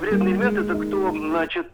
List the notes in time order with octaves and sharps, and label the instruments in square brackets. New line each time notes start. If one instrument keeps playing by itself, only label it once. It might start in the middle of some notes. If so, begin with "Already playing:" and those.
Already playing: [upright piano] D#3
[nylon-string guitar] G3 [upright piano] A#3
[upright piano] D#3 [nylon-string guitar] G#3
[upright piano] D#4
D#4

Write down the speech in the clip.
вредный элемент это кто, значит,